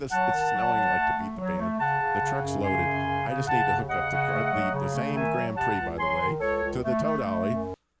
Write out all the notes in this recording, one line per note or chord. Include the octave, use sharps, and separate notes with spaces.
F#3 F#5 A5
D#3
F#3
F#3
A3
A3
F#3
A3
C#3 F#5 A5
C#3
C#3
F#2
C#3 G#5 C6
F#2
C#3
C#3
C#3 F#5 A5
D#2
C#3 D#5 F#5
C#3
A3
F#3
C#3
A3
D#3 E5 G#5
F#3
C3 F#5 A5
C#2
F#3 G#5 C6
D#3
C#2 A4 C#5
C#2
A3
A3
A3
F#2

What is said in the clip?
This it's snowing like to beat the band. The truck's loaded. I just need to hook up the the the same Grand Prix, by the way, to the tow dolly